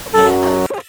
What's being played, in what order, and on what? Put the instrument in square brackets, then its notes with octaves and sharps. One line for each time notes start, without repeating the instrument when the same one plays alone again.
[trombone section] F#2 F#3 A4